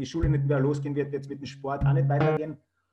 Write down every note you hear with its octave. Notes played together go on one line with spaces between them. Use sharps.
C#3
C#3
D#3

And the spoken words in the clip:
die Schule nicht wieder losgehen wird, wird es mit dem Sport auch nicht weitergehen.